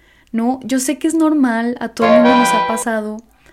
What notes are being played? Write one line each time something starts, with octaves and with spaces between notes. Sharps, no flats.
F3 F4 C#5 D#5
B4 G5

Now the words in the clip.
¿no? Yo sé que es normal, a todo el mundo nos ha pasado,